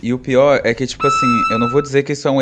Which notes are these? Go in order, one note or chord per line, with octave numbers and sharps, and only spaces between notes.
E6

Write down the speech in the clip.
E o pior é que, tipo assim, eu não vou dizer que isso é um